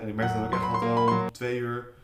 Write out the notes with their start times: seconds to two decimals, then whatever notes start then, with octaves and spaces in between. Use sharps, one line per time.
0.22 F#3 F#5
0.52 F#3 C6
0.63 B5
0.74 C6
0.82 A#3
0.97 B5
1.08 F#3 C6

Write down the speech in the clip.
En ik merkte dan ook echt wel om twee uur